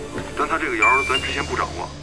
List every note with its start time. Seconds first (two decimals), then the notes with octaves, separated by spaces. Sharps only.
0.82 D7
1.14 F7